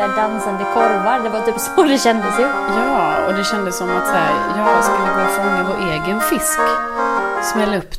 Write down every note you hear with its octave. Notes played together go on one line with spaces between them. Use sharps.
C4 G5
G3
F4
G3
D#4 G5
D#4
A#3
A#3
C#4
G#3
F4
G#3
D#5
C#4 F5
G3
F4
G3
D#4
D#4
A#3
A#3
C#4 D#5
G#3 C#5
F4 C5
G#3
A#3 A#4
G3 C5
F5
C#4 D#5
G5
G3 F5
C#4 F5
G#3
F4
G#3
D#4 D#5
D#4
D#5
A#3 C#5
A#3
C#4 C5
G3 A#4
F4 G#4
G3 G4